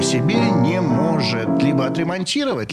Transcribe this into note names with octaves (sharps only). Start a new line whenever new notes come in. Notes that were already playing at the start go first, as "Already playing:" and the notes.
Already playing: C3 E3 G3 C4
A#2 F#3 A#3 D4
D#3 F#3 A3
C#3 F3 A#3 C#4 E4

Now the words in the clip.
себе, не может либо отремонтировать,